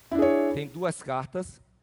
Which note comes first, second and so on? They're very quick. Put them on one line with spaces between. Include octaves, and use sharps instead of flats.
E4 D4 G#4 C#5